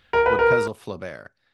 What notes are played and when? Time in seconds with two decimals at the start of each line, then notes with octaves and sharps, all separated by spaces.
0.13 A#4
0.26 B4
0.39 A#4